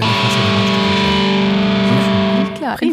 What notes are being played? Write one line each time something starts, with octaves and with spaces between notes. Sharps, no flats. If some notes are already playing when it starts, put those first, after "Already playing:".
G3 A3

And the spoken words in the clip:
in der Kasse nochmal ein Stückchen schneller. Sehr ah, schön. Alles klar. Prima.